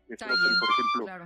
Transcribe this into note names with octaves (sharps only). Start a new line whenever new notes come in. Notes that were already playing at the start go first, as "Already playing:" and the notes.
F6
C6
D6